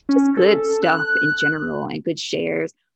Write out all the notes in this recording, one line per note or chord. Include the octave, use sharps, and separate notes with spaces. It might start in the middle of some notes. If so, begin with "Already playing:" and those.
C#4
A4
F#6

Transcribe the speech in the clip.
just good stuff in general and good shares.